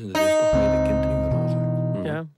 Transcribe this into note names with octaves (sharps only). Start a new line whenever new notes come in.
D#4
C#2 C4
B2 E3